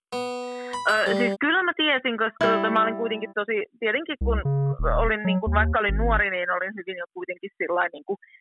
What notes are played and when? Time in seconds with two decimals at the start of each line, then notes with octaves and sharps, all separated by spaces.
0.13 B3
0.73 B5
0.89 E5
1.06 G3
2.41 G3 E4
4.21 C2
4.45 C#3
4.79 D#1
5.25 F#3
5.47 D#2
5.89 G#1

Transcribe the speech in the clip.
Ö, siis kyllä mä tiesin, koska tota, mä olin kuitenkin tosi, tietenkin kun olin, niin kuin, vaikka olin nuori, niin olin hyvin jo kuitenkin sillä niin kuin